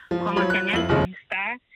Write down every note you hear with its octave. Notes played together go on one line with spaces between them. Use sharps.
F3
F3 F#3 C#5 B5
F#6
F2 E4 F#7
F1 D#2 C#3 F3 G#3 D#5